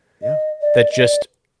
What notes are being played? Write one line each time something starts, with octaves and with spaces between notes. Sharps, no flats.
D#5
D5
D#5
D5